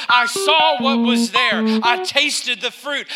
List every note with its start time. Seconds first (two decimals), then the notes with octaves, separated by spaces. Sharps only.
0.10 F6
0.36 G4
0.60 F#5
0.80 A#3
1.36 C6
1.52 A3
1.85 F#4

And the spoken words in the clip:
I saw what was there. I tasted the fruit.